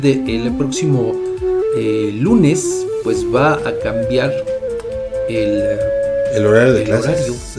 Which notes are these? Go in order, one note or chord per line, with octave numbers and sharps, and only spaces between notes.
C4
A#3
C4
F#4
F#4
A4
A4
F#4
F#4
F4
F#4
A4
F#4
F4
A4
A#4
C5
C#5
C5
C5
C5
C5
A#4
A#4
C5
C5
C5
C#5
C#5
C5
C#5
C#5
C5